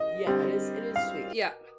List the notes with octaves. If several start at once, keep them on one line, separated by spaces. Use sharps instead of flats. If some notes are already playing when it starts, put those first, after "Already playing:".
Already playing: D#5
D3 G3 C4
F5